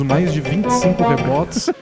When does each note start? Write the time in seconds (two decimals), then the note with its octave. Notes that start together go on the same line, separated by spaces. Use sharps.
0.09 D3 F3 A#3 C#4
0.27 G2
0.45 D3 G3 C4
0.64 A#1 B3
0.82 A2 F#3 A3 C#4
0.99 C3 A#3
1.18 F3 A#3 D#4 G4
1.35 E2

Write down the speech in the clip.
mais de 25 rebotes